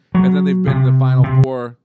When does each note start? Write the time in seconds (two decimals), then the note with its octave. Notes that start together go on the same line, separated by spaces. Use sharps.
0.15 F#3
0.67 C3
1.24 C3